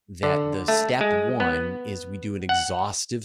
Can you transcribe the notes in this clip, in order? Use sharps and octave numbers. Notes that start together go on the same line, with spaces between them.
D3
A3
G#3
B3
F#5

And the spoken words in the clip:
that the step one is we do an exhaustive